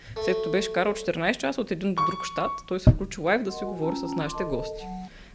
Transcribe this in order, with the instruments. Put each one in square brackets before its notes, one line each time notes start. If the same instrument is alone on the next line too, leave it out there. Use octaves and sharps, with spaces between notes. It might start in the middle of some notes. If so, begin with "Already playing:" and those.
[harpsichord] A3
[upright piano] C#6
[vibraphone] A#4 D#5 F#5 C6
F#4 G#5
C#4 F4 G5 A5 A#5 E6
C6 D6
A4 A#4 D#5 A5
F#3 F#5 A5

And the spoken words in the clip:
след като беше карал 14 часа от един до друг щат, той се включи лайв да си говори с нашите гости